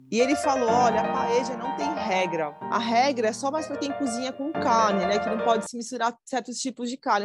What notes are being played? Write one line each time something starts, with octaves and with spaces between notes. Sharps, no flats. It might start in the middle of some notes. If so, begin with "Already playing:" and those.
Already playing: C3
D5 F5
D5 F5
C5 D#5
C5 D#5
G2 D3 F3 A#3 F5 A5
G5 A#5
G5 A#5
D#5 G5
G5 A#5
G5 A#5
F5 A5
D#5 G5
G5 A#5
A#2 G3 A#3 G5 A#5
C5 D#5
A#4 D5
D5 F5
D5 F5
G2 F3 A3 D5 F5
D5
C5 D#5
D5 F5
D5 F5
D5 F5
C5 D#5
A#4 D5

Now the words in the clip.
E ele falou: olha, a paella não tem regra. A regra é só mais para quem cozinha com carne, né? Que não pode se misturar certos tipos de carne.